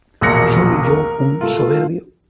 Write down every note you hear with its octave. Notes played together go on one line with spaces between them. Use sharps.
E1 A#1 A#3 F#6 A#6 C#7
A#4
A3 F4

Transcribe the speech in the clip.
¿Soy yo un soberbio?